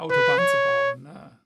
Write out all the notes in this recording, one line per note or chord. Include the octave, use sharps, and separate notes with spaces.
B4
C#5